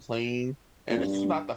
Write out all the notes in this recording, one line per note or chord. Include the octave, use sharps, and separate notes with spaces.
A#2
F#2
G2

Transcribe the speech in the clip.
clean. And it's not the